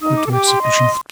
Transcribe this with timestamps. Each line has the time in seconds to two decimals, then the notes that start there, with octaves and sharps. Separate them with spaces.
0.01 D#4 D#6
0.16 D6
0.26 A4
0.32 G4 D6
0.46 C6
0.62 D#5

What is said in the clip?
които вече са включени в